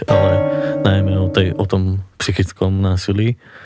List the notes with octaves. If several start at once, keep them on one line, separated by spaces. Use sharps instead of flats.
D3 D#3 C4 C#4 C#5